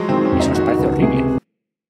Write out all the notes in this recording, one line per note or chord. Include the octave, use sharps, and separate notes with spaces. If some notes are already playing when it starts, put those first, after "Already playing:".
Already playing: F3 F#3 G#3
D#3 C4
C#4
F2
D#4
D#3 F#4
C#2
C3 G#4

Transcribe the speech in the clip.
Y eso nos parece horrible.